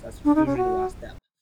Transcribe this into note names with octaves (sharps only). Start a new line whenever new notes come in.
D4
D#4
C#4
F#4